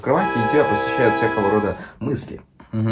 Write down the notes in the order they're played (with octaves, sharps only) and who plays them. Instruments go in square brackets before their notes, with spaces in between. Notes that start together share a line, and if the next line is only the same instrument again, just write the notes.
[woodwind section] C2 E4 G#5